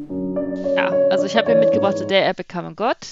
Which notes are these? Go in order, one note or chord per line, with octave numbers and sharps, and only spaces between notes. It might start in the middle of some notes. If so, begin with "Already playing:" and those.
Already playing: D3
F#2
F#2 D5
F#2 C#5
D3 C#5
D3 D5
D5
E3 C#5
G#2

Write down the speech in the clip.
Ja, also ich habe hier mitgebracht Day I Become a God.